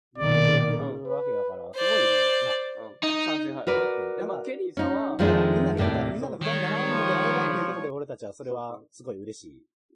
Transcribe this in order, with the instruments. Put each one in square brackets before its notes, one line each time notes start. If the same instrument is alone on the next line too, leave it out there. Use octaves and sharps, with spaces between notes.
[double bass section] B1 A#2 D#3 [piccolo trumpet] D5
[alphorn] B4
[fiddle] C5 D5
[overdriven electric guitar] D#4
[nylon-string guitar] F#4 A#4 B4 D5
C#4 D#4
F2 D#3 F3 G#3 A3 D4
D#2 A2 C3 A#3 D5
[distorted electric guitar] D#3 [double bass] G3 G#3 [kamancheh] C#5
[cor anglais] F3